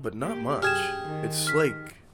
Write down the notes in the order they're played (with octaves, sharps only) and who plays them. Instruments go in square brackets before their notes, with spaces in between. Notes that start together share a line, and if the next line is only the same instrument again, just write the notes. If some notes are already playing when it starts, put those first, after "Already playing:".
[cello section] A#3 G4
[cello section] F#2 [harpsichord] G4 G#4 G5 [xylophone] F6 G#6 E7
[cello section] D#3
[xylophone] F6 B6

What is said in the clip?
but not much. It's like